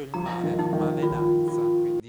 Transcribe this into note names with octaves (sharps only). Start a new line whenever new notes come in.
F3 A#5
D#3
D#4
D#3
F4
F4